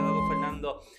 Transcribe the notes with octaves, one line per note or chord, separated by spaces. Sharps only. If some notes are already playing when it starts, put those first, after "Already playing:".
Already playing: E3 G#3 C#4 C6